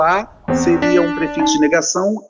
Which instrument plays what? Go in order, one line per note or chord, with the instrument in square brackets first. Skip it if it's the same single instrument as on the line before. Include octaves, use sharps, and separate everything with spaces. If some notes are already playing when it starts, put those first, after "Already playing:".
[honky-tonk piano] E2 C4
[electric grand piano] D4 [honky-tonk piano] B6
[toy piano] D#4